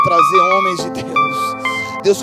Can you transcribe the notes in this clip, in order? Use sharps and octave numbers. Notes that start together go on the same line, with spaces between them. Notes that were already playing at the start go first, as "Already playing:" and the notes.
Already playing: C#6 D6
D#6
D6
C#6
D6
C6